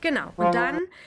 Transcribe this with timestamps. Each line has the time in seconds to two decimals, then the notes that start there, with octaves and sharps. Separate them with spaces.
0.39 F3